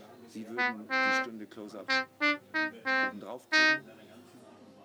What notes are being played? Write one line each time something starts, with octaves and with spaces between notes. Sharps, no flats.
B3
C4
C4
D4
D#4
C4
D#4